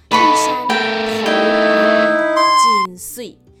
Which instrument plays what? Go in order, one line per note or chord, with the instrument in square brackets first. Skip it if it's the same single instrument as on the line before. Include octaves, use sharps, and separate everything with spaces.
[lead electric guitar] D#4 A4 [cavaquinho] B4 B5 C#6
[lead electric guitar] A3 A#4 [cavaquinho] G5
[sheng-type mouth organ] D#4 E4 [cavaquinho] G5
[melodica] C6